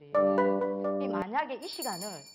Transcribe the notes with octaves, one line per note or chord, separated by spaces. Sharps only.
G2 D5
B4
G2 B4
D5